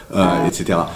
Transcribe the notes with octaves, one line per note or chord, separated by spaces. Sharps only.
C#2 C#3 E3 G#3 G#5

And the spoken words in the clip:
etc.